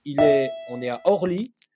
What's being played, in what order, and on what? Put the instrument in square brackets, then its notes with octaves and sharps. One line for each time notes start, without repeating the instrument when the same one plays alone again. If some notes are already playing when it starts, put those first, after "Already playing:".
[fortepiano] E5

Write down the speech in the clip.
Il est, on est à Orly.